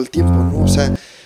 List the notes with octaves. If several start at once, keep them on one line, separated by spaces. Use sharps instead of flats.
F2
F#1